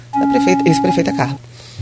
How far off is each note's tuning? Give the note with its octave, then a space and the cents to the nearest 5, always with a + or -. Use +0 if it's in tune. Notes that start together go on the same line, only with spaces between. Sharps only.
C#4 +10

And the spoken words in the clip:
da prefeita, ex-prefeita Carla.